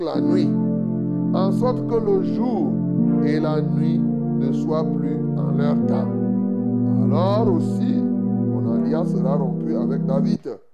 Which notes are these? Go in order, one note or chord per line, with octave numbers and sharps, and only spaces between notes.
C3 F3 A3 D4
D3 F3 A#3
A#2 G3 B3
E3 G3 A#3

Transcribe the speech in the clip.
la nuit, en sorte que le jour et la nuit ne soient plus en leur temps. Alors aussi, mon alliance sera rompue avec David,